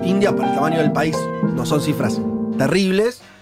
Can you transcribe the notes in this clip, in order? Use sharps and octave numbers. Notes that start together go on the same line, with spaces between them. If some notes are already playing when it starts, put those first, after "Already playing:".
Already playing: C3 F3 A#3 E5 G5
C3 G3 A#3 A#4
G5
F5
E5
E3 A#3
C5
E3 A#3 A#4
C5
A2 G3 A#3